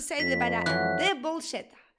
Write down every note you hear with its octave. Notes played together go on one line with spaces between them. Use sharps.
F2 B6
E3 F#3 F#6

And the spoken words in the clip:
sier de bare 'det er bullshit'.